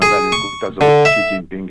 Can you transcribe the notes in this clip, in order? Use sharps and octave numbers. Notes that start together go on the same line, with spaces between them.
G#4
C#6
D3
E5